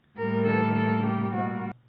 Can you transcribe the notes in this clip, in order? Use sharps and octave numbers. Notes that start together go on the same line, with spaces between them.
A2 G3 A#3 A#4
A4
A4
G4
A2 G3 A#3 F#4